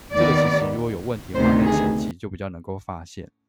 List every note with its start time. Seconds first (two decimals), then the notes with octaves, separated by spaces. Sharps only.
0.15 D#2 D#3 B3 D5
1.34 D2 C3 D#3 B3 C5
1.65 G#4